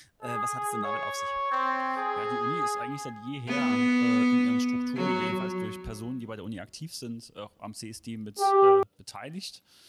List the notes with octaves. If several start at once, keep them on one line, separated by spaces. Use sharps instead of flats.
G#4
C#5
C4
G#4
B3
F#3
G4